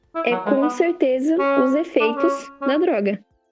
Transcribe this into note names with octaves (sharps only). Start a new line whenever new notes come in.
E4
F#3
G#3
B3
C#4
D4
C#4
C#4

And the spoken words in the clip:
É com certeza os efeitos da droga,